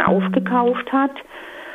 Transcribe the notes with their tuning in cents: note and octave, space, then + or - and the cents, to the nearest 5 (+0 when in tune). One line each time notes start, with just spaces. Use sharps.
F#3 +25